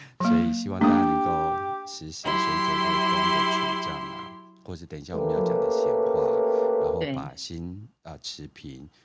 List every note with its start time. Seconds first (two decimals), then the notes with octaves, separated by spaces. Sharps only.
0.20 F#3 A#3
0.81 A3 A#3 D4 G4 D#6
2.24 F#3 E4 G4 C6
5.13 A3 A#3 C#4 G4 B4